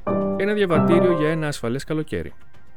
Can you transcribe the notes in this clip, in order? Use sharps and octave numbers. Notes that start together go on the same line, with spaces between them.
G2 E3 G3 D5 D6
D6
C2 C3 G3 E5 E6
D5 D6
C5 C6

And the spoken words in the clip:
ένα διαβατήριο για ένα ασφαλές καλοκαίρι.